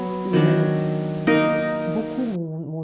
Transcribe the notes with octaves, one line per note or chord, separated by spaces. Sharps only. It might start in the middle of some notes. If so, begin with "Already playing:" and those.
Already playing: F#3 B3
D#3 F#3 D4
A#3 D#4 A#4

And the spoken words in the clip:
ils m'ont beaucoup m'ont